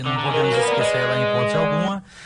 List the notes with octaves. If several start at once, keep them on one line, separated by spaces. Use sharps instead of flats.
D3 D6
D3 A#5
G#5
D#3 A#4
F#3 A#4
A#3 B4
B3
A#3 D5
G#3 D#5
D5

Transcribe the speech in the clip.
não podemos esquecer ela em hipótese alguma,